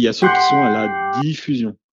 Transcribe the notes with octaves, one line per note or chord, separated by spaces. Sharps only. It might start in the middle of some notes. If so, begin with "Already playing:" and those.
G4 F#5 C6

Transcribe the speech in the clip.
y a ceux qui sont à la diffusion